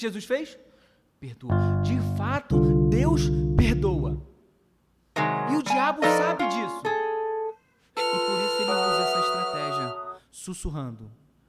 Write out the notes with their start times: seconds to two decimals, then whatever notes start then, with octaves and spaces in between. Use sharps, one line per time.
1.50 G1 F4
2.51 C2 D3 F4
5.16 C3 D#3 F#3 G#3
5.66 G3 G#5
6.02 F3 D#4 A4 B4 D5 D#5
6.39 C#4 F4
6.85 G#4 A4
7.97 F4 A4 B4 F6
8.68 F#3 F#4 E5 F#5 D#6